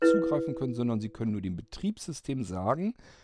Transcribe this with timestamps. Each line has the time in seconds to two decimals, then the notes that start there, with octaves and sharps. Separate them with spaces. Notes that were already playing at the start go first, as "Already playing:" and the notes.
0.02 E4 B4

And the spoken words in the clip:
zugreifen können, sondern sie können nur dem Betriebssystem sagen,